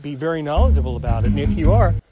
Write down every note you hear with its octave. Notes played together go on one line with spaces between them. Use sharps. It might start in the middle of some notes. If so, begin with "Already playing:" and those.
D2
G#1 E2
G#3
G#3
G#1
D#3 F3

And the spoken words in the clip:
be very knowledgeable about it. And if you are,